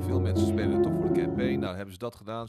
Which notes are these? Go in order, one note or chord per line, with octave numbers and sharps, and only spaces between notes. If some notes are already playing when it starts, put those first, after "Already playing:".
Already playing: F#2 D3 F3 F#4
F#2
C#2 E4
C#2
F4
E3 E4
F#4
C#3 F4
C#2